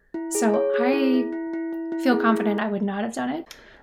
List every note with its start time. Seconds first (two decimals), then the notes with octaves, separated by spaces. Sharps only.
0.14 E4
0.35 G#4
0.54 C#5
0.74 G#4
0.93 E4
1.14 E4
1.33 E4
1.54 E4
1.73 E4
1.92 E4
2.12 G#4
2.32 E4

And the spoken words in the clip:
So I feel confident I would not have done it.